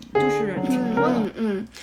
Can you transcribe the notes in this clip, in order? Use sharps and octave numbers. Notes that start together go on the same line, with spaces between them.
D3 G#4
F#3
D3 A#4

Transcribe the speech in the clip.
就是挺多的。嗯嗯，